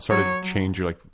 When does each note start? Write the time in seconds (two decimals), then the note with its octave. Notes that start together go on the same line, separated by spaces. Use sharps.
0.10 F#3 C#5
0.42 F#3